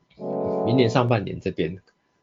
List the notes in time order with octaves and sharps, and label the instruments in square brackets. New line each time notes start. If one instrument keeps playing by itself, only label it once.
[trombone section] C#3 F#3 G#3 A3 B3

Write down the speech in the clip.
明年上半年这边，